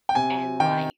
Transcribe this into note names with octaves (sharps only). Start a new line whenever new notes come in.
G5
C3 G#5
D#3 G5